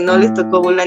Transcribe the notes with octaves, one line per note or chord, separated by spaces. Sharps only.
A2
F#4